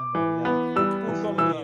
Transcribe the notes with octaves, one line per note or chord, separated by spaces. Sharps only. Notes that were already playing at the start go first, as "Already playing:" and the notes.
Already playing: D6
E3
B3
G3 E6
E3
E3 E6